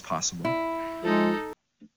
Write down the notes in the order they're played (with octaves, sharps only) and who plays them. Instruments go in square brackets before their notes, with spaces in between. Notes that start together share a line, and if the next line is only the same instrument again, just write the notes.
[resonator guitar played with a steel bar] E4
[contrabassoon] F3 [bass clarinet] G#3 [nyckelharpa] D#4 A4